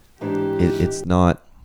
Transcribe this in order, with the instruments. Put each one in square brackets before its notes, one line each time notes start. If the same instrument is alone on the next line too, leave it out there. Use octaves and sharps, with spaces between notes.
[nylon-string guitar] G#2 E3 D4 [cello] G4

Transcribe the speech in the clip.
it, it's not